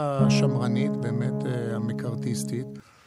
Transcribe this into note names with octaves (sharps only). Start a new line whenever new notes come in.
C#3 G#3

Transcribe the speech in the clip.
השמרנית, באמת אה, המקארתיסטית.